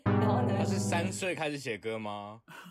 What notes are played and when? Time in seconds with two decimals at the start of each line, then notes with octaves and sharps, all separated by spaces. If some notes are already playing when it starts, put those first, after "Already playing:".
0.06 G#2 B2 G3